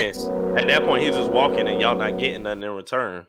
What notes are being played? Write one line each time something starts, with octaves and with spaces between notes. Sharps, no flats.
F#2 A2 F#3 B3 A#4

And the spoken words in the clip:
sense. at that point he's just walking and y'all not getting nothing in return.